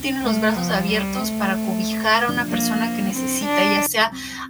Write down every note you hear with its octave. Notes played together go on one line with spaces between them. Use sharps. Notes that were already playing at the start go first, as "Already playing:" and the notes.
A3
F3
G3
A3
A#3
C4
D4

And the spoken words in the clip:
tiene los brazos abiertos para cobijar a una persona que necesita, ya sea